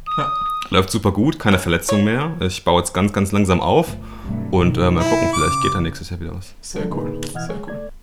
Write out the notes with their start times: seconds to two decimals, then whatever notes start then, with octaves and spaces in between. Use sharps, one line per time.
0.07 D#6
1.52 C#4
1.89 C#5
3.87 G1 A3
4.25 G2 B2 F#3 A3 C4
4.62 B2 D#3 F#3
4.99 E4
5.33 C#3 D6
6.74 C3 F3 F#3 G#3 D4 A4
6.90 A2 D3 A#3 D#4 G#4 B4
7.34 B2 E3 D#5 F#5 F6 G#6
7.49 G#3 G#4 C#5
7.68 A3 D5 G#6